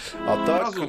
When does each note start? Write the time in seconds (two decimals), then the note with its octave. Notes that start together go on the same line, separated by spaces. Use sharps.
0.14 F3 G#3 C4 E4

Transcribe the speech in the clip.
А так, Разумно.